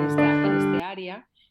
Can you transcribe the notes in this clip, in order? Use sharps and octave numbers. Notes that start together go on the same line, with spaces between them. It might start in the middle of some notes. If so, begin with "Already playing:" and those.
Already playing: D3
D4
G3